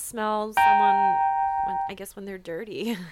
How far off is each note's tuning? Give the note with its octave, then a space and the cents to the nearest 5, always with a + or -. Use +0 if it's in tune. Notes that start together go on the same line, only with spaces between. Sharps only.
G5 +0 A#5 +0